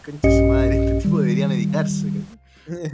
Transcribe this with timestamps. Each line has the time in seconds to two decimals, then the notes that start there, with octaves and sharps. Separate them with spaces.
0.24 A#1 G2 C#4 G4 D#5 C#7
1.05 D#3 G3